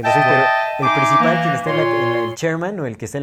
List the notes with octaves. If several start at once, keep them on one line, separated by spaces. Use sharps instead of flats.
D#5 E5 G5 A5
D#4 E5 G#5 C6 D6
E3 A#3
A#2 F4 C#5 C6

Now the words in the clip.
de los seis. Pero el principal, quien está en la, en la, el chairman o el que está en